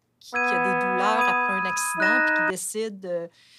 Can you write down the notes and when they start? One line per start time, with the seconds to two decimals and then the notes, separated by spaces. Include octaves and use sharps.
0.34 B3 E6 G#6 D#7
1.17 B5 D#6 G#6 D#7
2.00 D#4 F#6 A#6 E7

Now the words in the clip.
qui, a des douleurs après un accident puis qui décide.